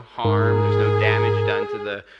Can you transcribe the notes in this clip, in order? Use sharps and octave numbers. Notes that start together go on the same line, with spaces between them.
G#2 G#4 A#4